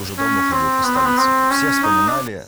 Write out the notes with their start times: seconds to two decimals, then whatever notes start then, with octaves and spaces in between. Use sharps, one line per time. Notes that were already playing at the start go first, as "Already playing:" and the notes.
0.18 C#4
0.52 C4
0.84 B3
0.95 C4
1.05 B3
1.18 C4
1.51 C#4
1.83 D#4
2.08 D4